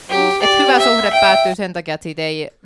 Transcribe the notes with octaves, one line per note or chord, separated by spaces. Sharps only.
F#3 G4
G4 D5
E5
E5 G5